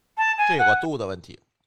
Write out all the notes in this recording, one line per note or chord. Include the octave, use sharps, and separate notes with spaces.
A5
G#5
F#5